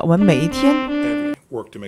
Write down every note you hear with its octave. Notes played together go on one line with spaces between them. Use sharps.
D4
C4
D4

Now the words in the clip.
我们每一天，